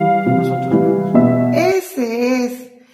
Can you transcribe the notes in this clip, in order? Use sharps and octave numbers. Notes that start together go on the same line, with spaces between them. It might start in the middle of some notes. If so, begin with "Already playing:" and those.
Already playing: E3 G3 F5
C3
E3 G3
B2 E5